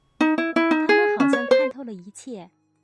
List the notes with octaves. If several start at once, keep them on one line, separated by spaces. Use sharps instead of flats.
D#4
E4
E4
D#4
G#4
C#4
C#5
C5